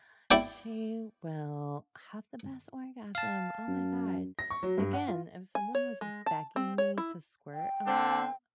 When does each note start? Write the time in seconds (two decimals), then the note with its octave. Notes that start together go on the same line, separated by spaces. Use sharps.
0.31 E4 D5 G5
3.15 F5 A5
3.68 F#2
4.39 A#6
4.50 C#6
4.63 F#3
4.78 G2
4.93 F#5
5.08 F4
5.55 G#5
5.75 C#5
6.01 G#3
6.26 A5
6.56 C4
6.78 C#5
6.98 E4
7.54 G5
7.86 D3 C4 D4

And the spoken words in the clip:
She will have the best orgasm. Oh my God. Again, if someone was begging me to squirt on them,